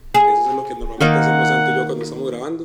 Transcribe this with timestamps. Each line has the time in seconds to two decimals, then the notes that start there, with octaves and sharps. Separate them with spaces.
0.14 G#4
1.00 D#3 A#3 D#4 F#5